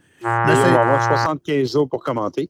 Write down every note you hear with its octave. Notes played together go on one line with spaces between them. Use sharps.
A#2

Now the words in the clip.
Mais et on va avoir 75 jours pour commenter.